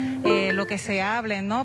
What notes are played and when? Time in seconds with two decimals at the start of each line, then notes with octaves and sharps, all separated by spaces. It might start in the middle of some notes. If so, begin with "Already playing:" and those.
Already playing: C4
0.25 F4 A4
0.50 A6